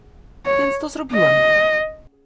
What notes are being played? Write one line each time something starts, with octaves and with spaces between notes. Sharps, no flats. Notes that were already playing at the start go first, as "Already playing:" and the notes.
C#5
D#5